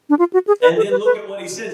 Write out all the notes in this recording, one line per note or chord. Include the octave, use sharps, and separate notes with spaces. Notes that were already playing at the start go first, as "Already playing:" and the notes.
D4
F4
F#4
G#4
B4
A4
B4
B4